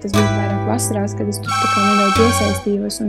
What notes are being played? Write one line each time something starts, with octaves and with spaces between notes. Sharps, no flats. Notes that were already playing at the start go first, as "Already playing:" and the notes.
G#2 E4 G4 B4
G5 C#6 E6
F#2 C#4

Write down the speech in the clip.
Tas bija vairāk vasarās, kad es tur nedaudz iesaistījos.